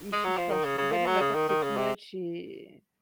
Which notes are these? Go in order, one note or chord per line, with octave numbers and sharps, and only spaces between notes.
G#3
F#3
F3
D#3
C#3
C#3
F3
F#3
C#3
D#3
D#3
C#3
C3